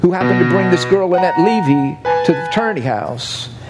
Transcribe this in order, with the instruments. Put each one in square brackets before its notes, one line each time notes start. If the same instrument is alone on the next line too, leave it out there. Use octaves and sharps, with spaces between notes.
[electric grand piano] B2
F#5 A#5
B4 G#5 A5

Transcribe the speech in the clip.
who happened to bring this girl, Annette Levy, to the fraternity house